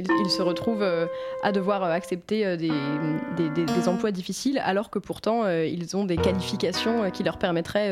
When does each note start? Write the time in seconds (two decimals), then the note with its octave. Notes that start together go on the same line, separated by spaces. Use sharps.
0.09 E4 C5 C6
2.70 B3 C#4 D4
3.68 A#3
6.17 F2 B2 A#4
6.74 B3 D#4 F#4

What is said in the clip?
ils, ils se retrouvent euh, à devoir euh, accepter euh, des, des- des- des emplois difficiles, alors que pourtant euh, ils ont des qualifications euh, qui leur permettraient